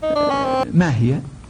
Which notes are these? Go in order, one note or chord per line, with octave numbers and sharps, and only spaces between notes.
D#4
D4
C#4
C4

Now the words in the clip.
ما هي؟